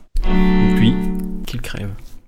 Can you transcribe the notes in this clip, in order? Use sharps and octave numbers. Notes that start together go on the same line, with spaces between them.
F#3 A3 D4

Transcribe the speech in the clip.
Donc lui, qu'il crève.